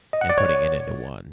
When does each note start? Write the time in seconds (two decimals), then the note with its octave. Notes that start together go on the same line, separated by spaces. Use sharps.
0.13 D#5
0.21 F#5
0.29 D5
0.38 C#5